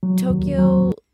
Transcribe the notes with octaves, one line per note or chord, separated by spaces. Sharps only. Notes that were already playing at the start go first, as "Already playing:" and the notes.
F#3
D#2
F#3